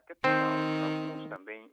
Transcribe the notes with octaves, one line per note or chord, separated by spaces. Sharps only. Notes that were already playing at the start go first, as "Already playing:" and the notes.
D#3 C4 C5